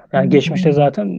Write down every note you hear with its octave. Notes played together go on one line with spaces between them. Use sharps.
F#3
E3
F#3
E3
D3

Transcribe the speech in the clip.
Yani geçmişte zaten